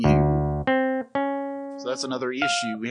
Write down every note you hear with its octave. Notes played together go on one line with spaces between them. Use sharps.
D2
C4
C#4
F5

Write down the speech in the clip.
you? So that's another issue. We